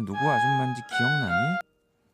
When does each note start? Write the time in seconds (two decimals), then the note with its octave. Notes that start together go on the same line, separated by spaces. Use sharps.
0.15 G#5
0.92 F#5
1.29 F5